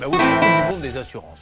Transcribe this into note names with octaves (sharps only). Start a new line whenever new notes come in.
F#4
A2 E3 C4 E4
E4